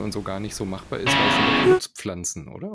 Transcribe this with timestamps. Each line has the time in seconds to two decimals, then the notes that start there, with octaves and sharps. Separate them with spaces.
1.07 E2 C#3
1.64 F#4